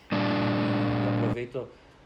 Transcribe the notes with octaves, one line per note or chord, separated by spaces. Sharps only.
A#2 G3 D4